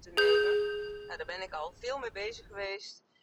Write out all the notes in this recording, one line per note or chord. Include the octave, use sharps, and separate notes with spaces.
G#4 G6